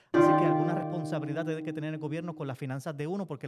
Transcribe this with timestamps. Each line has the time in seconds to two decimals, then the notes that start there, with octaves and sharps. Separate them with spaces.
0.14 D#3 F4 G4 D5